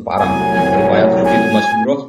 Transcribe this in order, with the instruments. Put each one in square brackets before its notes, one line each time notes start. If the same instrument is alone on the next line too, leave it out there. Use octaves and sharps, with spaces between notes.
[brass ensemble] C2 A2 F#3 [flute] G#5
[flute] G#5